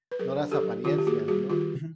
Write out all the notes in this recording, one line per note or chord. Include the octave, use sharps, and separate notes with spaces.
B4
F#3 G#4 A#4
D4
G4 A4
F#3
D#3 F4 G4
G4
A#3 F#4 G#4
G3 F#4 G#4
D#3 F4 G4